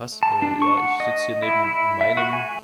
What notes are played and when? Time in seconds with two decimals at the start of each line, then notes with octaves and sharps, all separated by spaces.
0.23 A5
0.42 D4
0.62 C#6
0.77 F#5
1.00 D#5
1.42 E4
1.65 E4
2.01 E5
2.17 F#4
2.33 G#5